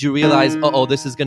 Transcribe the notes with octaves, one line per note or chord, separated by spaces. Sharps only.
D#3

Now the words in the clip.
you realize, oh, this is going